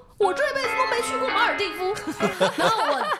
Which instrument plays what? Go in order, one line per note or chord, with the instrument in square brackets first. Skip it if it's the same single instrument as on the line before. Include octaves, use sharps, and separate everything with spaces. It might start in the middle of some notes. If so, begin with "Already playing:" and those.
[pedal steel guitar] C#4
F4 G#4 A4 E5
C4 A4
D#4 E4 F#4 G#4 A4
G#4
C4 C#4 G#4 C#5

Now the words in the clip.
我这辈子都没去过马尔蒂夫，然后我